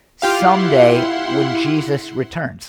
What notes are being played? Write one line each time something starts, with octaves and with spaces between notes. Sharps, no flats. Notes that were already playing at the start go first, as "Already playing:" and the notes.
E4 F4 G4 F5 F#5 C6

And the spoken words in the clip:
someday when Jesus returns.